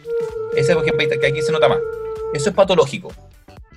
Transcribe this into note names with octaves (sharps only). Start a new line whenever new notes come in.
A#4
A4
A4
A#4
A#4
A4